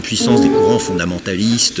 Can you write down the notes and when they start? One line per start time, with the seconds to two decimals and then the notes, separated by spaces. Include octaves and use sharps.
0.20 A#3
0.28 G#4
0.36 C#4
0.44 G4
0.52 A4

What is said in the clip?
puissance des courants fondamentalistes